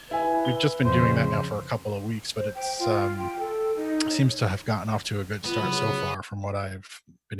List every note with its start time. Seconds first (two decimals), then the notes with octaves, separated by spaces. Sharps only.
0.11 E4 B4 G#5
0.45 G7
0.84 F2 C#3 C5
2.37 C5
2.55 G5
2.79 F4
3.18 G5
3.39 A4
3.76 D#4
4.09 C#5
5.46 B3 F4
5.62 C#3 F#3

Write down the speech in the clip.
we've just been doing that now for a couple of weeks but it's um, seems to have gotten off to a good start so far from what i've been